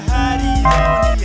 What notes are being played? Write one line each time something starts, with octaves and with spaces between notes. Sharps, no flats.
F#1 D#2 C#4 G5
D2 D#3 D#5 E5 G5 C6